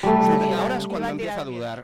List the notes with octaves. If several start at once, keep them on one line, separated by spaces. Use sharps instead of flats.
G3 A3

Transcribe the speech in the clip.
saliera. ahora es cuando empieza a dudar.